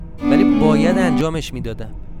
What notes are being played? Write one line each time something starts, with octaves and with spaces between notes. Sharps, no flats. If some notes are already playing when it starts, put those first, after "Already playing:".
B3 D4
A3 C#4
G3 B3